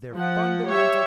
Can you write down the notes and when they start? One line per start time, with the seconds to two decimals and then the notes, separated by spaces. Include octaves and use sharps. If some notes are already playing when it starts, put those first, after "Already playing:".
0.14 F3 F#5
0.67 G4 C#5 E5